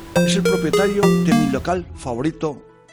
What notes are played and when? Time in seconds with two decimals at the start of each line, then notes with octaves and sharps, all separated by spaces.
0.16 F3 C5
0.45 A#4
0.73 G#4
1.03 F3 G4
1.32 G3 A#3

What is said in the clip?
es el propietario de mi local favorito